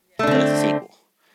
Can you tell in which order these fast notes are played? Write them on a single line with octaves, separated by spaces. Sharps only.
A3 D4 D3 C4